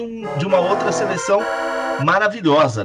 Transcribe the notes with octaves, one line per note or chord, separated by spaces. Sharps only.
D3 F#3 G#4
C#4 G#4 A4
B2 E3 A3 B3 C4 F4
A#4 C5 C6
C4 E4 A#4 C#5 F#6